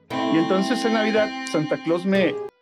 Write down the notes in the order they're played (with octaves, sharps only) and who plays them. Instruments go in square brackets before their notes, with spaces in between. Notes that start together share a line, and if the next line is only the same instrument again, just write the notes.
[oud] A3 E4 [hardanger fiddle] C4
[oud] G4 G#4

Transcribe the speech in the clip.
Y entonces en Navidad Santa Claus me